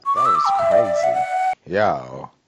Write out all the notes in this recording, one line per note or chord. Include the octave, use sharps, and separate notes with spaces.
C#6
D6
E6
D6
G5
E5
D5
D5
E5
F#5
F#5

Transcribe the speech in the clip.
That was crazy. Yo,